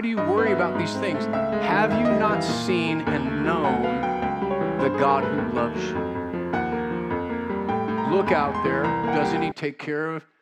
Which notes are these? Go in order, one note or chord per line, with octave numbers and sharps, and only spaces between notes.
G2 D#5
B3
E5
F#3
G#2
C4
A3
C#2 E5
G#3
F5
D#3
F2 E5
D#5
G3
E3
F5
A#2
A#2
A#3
D#2
A3
F#3
D2 F#5
B3 F5
F#3 G5
C#2 G5
G3
C#5
E3
G2 C5
G2 G#4
A#4
A3 B4
D#2
D#2
F#3
F2
F2
F3
D#2 F#5
A#3
F3
F2
A#3
G3
A2 G5
A2
A#5
G#3
E2 B5
E2
C6
E3
C2 A#5
A#3 F#5
G5
G3
G5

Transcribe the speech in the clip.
do you worry about these things? Have you not seen and known the God who loves you? Look out there. Doesn't he take care of